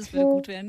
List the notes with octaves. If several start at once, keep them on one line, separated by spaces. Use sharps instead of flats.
C#4